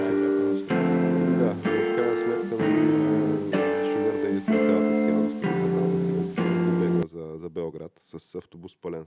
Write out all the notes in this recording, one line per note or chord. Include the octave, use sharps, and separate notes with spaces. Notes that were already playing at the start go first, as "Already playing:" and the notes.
Already playing: G3 D4 G4 A#4 D5
G2 D3 F3 A3 C4
G3 A#3 F4 A4
G2 D#3 A3 D#4
G3 D4 A4 D5
A3 D4 A4 C5
F2 D3 G3
G2 F3 A#3